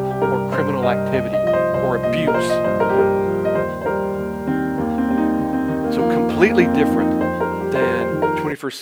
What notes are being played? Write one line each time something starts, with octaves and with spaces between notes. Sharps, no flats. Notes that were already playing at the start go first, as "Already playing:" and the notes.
Already playing: C2 C3 G3 G4
G4
G2 A#4
G2 C5
G3 D#5
C2 D#5
D#5
F3 D#5
C5
C2 C5
A#2 D#5
A#4
F3 C5
D#5
G2 C5
A#4
G4
G2 A#4
F3
D#5
D#2 C5
C5
G3 A#4
D#2
D#3 C4
D#2 A#3
C4
G3 C4
D#4
D#2
C4
D#3 D#4
A#3
F3 A#3
F2 A#3
A#3
F2 C4
C4
D#4
F3 C4
D#4
F2 C5
A#4
G3
G4
C5
F2 A#4
C5
D#3
A#4